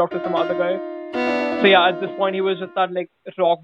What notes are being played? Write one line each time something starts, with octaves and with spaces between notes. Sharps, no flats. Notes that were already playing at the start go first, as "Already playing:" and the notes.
D#4 F4
E4 F#4
D#4 F4
D#4 F4
B3 D#4 F4
D4 E4
D4 E4
D4 E4
D#4 F4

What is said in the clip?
off to some other guy. So yeah, at this point he was just at like rock